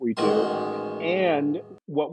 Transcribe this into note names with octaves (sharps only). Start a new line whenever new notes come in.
A1 D#3 G#3 F#4 C6